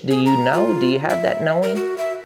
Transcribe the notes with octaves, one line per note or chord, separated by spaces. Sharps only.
G#4
A#5
F4
E5
A#4
F#4
E5